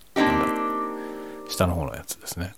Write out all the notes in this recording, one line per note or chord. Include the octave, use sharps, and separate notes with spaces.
A#3 C4 D4 D#4 G4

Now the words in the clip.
なんだ。下の方のやつですね。